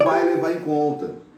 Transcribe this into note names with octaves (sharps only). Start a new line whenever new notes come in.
D5
C#5
G4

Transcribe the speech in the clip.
vai levar em conta.